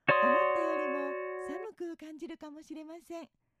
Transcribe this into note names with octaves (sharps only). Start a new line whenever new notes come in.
F#4 C#5 D5 C6 D#6